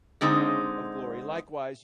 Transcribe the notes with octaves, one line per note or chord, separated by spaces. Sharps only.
D3 G#3 C4 D#4